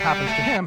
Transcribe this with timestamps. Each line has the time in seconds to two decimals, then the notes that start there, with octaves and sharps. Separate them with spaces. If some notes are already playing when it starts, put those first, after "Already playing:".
Already playing: G3
0.27 A3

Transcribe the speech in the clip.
happens to him